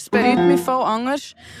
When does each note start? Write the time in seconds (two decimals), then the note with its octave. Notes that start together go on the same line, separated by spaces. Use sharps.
0.13 G#3
0.21 B3
0.37 F3